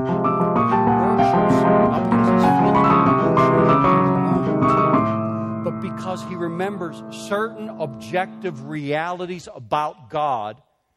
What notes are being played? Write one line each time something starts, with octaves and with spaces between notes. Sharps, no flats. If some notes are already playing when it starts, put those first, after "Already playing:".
Already playing: C3 E6
F3 G#3
C3 D6 E6
F3 G#3
A#2 C#6 D#6
G3 G5 A5
A#2 F#5 G#5
G3
C3 F5 G5
F3 G#3
C3
F3 G#3
A#2
F#3
A#2
F#3
C#3 F#5 G#5
F3 G#3
C#3 B5 C#6
E6
F3 G#3 C#6 D#6
C3 C#6 D#6
E3 G#3
C3 C6 D6
E3 G#3
C#3 D6 E6
F#3 C#6 D#6
C#3
F#3
C3
D#3 G#3
C3 C#6 D#6
E6
D#3 G#3 C#6 D#6
A2 C6 D6